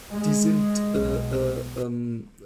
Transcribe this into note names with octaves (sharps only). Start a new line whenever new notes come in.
G#3
B1 B2